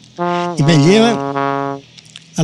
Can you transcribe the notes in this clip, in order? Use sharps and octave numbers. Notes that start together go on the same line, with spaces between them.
F3
C#3
C#3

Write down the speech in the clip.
Y me llevan a